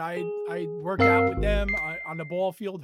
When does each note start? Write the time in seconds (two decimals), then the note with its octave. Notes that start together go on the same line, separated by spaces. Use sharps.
0.17 G#4
0.98 G2 C4 A#4 F5 E6 C7
1.37 G#1
1.69 C7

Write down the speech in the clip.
I I worked out with them uh, on the ball field,